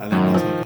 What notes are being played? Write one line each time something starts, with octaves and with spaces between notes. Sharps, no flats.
F#2 D#3
F3